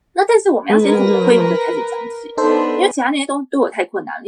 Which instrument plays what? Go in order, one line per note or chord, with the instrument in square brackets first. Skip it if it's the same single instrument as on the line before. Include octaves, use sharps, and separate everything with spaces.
[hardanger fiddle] A#4 B4
[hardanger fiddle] B3 D4 [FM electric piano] D#4 A4 C5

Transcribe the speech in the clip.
那但是我们要先从我会用的开始讲起，因为其他那些东西对我太困难了。